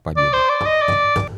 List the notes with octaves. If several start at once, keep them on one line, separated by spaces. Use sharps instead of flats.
D5
C5
D5
D#5
D5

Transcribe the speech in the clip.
Победы.